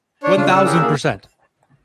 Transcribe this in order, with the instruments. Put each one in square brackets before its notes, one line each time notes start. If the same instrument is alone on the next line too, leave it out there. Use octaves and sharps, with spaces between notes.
[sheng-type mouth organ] D4 C#5
[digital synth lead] C#3 [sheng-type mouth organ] D4 F4
[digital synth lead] C#4 [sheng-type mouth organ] F#5 [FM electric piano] E6
[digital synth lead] E4 [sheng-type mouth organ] G4 G#4 A#4
[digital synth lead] A#3 [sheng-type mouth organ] G#4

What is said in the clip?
one thousand percent.